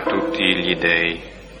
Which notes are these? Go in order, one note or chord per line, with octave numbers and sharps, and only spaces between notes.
D#4 E4 B4 C5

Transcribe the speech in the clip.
tutti gli dei.